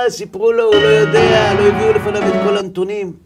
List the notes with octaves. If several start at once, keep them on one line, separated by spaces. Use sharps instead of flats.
D#3 C#4 D#5 A#6 F#7
F#1 B1 G#2 F#4 G#4 G5
F#3 G3 A3 C#4 C#5 E5